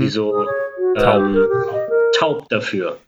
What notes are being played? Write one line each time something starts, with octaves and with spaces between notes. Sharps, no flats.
G#4
C#5
F#4
B4
G4
A#4
G4
D#5
A#4